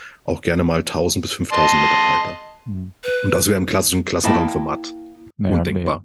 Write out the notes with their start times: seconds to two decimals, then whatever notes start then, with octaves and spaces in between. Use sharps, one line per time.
1.53 D#5 A5 C6
3.03 B4
4.24 A#3 E4 D#5 G5 A5